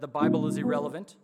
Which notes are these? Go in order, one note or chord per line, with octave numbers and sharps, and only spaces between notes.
C3 D#3 G3 A#3 D#4 F4
B3